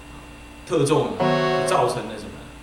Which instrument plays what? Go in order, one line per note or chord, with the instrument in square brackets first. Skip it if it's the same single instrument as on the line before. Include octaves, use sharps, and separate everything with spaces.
[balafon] D#3 B3 [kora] F#3 [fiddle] F#4 C#5 [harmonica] C5 E5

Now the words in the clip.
特重就造成了什么？